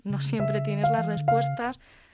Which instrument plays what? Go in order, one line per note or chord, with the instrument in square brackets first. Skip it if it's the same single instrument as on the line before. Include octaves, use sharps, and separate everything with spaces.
[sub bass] C#3
[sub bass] C#3 [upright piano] E5
[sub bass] D3
[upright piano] F5
[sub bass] E3
D3
[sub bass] C#3 [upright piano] F5